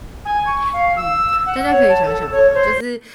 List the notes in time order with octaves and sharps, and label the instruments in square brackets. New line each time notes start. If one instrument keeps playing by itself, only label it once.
[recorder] G#5
C#6
F5
E6
F#5
C#5
A5
A4
C#5
C5